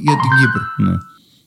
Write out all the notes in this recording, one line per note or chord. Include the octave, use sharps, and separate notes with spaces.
A#5
C6
G6
F#6
E6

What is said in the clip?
Για την Κύπρο. Ναι.